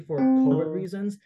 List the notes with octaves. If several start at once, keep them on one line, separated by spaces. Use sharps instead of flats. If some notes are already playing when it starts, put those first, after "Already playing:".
C4
D#3